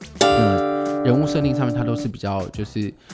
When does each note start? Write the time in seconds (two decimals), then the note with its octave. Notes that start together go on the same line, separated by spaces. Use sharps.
0.21 D3 G4 F5